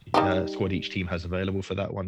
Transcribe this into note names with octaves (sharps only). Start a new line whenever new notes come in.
G3 D#4 G4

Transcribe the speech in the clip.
uh, squad each team has available for that one.